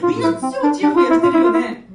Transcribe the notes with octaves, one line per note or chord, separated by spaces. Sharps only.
F4
E4
C4
D4
D4
F4
E4
F4
E4
F4
E4